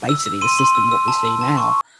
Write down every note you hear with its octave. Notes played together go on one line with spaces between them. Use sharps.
E6
E6
C6 D#7
C6
E6
E6
A5
E6
A5
C#6